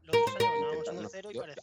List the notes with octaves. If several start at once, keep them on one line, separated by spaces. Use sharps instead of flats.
A#4
C5
A#4